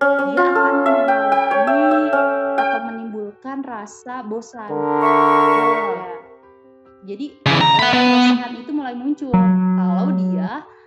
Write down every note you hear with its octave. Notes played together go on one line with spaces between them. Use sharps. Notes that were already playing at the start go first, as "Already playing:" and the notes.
C#4
C#4
F4
A4
E5
G5
G5
C#5
E5
E5
C#4
G5
D3 A#4
E5 C#6
C#3 E3
A#5
F#5 B5
B3
F#3